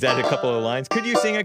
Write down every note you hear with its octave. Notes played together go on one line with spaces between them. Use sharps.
G3 G4 A4 A#5
G3 E5 F5
G4
B4 D5 F5 F#5